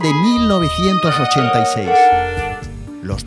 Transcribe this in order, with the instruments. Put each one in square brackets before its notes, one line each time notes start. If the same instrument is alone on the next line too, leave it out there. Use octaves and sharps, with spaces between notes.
[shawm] G#4 [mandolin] B5
[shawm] D#5
[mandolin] D5 F#5 F6
A#4 C#5 F#5
[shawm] D4 [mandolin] A4 A#4 F#5